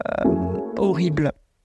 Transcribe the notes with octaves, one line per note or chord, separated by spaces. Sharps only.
A3 A#3 C#4 E4 F#4 G#4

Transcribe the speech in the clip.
horrible